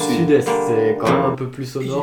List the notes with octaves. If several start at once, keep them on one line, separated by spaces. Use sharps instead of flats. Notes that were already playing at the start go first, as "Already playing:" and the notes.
Already playing: D3 G3 A#3 D4
D3 G3 A#3 D4
F2 C#3 E3 A#3